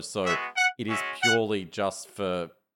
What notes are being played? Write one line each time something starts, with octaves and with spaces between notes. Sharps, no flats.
G#3 B3 F#4 E5
F#5
G#3 C#4 F#4 E5
F#5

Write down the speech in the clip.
So it is purely just for